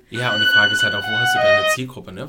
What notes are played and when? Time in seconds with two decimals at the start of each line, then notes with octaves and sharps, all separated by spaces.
0.19 F#6
1.04 F#5
1.39 D#5